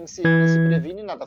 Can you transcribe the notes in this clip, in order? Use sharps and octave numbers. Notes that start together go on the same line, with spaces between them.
E3 G#6